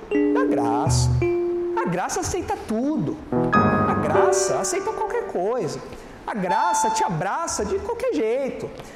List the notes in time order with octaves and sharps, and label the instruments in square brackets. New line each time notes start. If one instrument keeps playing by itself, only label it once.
[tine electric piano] D4 G#4
D#2 B2
F4
[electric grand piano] B2 E3
G1 D#2 G#2 D#6 G#6
F#4 G4 D5
[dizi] A5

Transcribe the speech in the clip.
da graça. A graça aceita tudo. A graça aceita qualquer coisa. A graça te abraça de qualquer jeito.